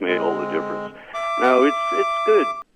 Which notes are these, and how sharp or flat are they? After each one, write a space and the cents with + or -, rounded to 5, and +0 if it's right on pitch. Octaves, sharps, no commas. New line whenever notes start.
D3 +0 G#3 +0 C4 +0
E5 +25 D6 +0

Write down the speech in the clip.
made all the difference. Now it's it's good